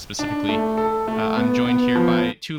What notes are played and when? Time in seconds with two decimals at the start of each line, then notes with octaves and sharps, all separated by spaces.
0.19 D4
0.49 A3
0.77 A4
1.08 A3
1.36 B3
1.65 B3
1.95 F3